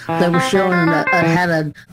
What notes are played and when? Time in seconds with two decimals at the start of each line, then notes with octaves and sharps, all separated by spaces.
0.09 E3
0.34 C4
0.55 G3
0.72 F4
0.87 D4
1.07 C5
1.22 E3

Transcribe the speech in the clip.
They were showing a, a uh, had a,